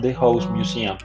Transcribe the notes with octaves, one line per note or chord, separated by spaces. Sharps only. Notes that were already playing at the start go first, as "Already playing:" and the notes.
E3
F#3